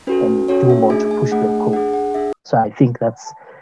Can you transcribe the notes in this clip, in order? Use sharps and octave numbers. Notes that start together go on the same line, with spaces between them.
C#4 F#4 A4 B4
C#4 F#4 A4 C#5
E5
A3 D4 G#4 G#5
G#5
A3 D4 G#4 F#5
D4 G#4 F#5
F#5
D4 G#4 E5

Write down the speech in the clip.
and do more to push back coal. So I think that's,